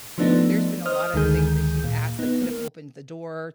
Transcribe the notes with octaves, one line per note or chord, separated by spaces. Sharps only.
F3 A3 B3 D4 D#4
C5 D#5 D#6 F6
D2 D#3 G#3 G#4 G6
A#2
B3 D#4
A#3